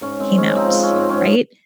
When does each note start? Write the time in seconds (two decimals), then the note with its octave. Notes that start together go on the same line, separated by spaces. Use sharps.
0.01 G#2 C#4
0.20 G#3 C4
0.37 G#3 C#4
0.56 F3 C4 D#4
0.69 G#3 C4
0.83 C#4
0.91 G#2 C4
1.09 G#2 C#4